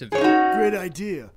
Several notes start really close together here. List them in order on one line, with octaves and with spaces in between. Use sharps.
G#4 C#5 C#4 D#4 F#4